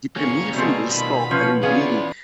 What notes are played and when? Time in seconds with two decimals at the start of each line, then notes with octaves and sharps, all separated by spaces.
0.16 E2 A#3 C#4 G#5 C#6
0.54 B2 G3 A3 C4 G#4 A5
0.89 B2 D#3 F4 B5
1.31 F3 C#4 B4 C#5
1.63 E3 B3 C#4 E4 F4 G#4 D5 F5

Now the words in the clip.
Die premier van die Wes-Kaap, Ellen Windy,